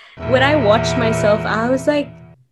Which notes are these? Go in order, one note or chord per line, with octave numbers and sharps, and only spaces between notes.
E2 A#2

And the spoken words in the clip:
When I watched myself, I was like